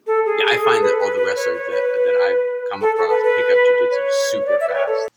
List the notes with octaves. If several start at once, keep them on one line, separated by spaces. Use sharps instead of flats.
A4
G#4
G#4
A4
B4
B4
B4
C#5
C#5
B4
A4
A4
B4
B4
C#5
C#5
D5
E5
B4
C#5
A4